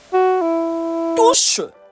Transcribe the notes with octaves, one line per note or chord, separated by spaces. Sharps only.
F#4
E4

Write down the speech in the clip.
touche